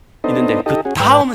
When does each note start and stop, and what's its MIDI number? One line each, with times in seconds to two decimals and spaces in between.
0.24 0.61 59
0.24 0.61 62
0.24 0.61 63
0.24 0.61 69
0.24 0.61 72
0.24 0.61 75
0.66 0.81 63
0.66 0.81 67
0.66 0.81 69
0.66 0.81 75
0.85 0.94 61
0.85 0.94 66
0.85 0.94 68
0.99 1.21 44
0.99 1.21 71
0.99 1.21 79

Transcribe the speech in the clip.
있는데 그 다음